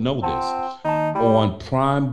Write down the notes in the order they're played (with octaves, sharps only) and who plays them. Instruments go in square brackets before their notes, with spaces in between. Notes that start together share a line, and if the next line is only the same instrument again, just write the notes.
[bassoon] C4 [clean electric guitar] F4 F#5 A5
[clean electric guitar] D#2 A5 [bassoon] D#4
[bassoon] G3 [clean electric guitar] A3 E4